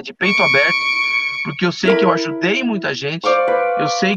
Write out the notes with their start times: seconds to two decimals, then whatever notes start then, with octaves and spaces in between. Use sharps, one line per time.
0.24 C#6 D7
1.85 E4 A#4 B5
3.24 C5 D5 F5 C#6
3.48 B4